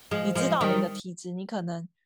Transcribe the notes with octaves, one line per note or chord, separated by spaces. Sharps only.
F3 G#3
F3 G#3
D#3 G3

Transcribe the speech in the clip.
你知道你的体质，你可能